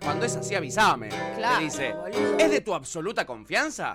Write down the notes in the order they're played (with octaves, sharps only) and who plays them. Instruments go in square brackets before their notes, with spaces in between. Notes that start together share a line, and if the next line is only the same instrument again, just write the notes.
[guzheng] B2 D#3 G3
G3 E4 G4 A4 B4 C5
D#4
G#3 B3 D4 E4 F#4 A4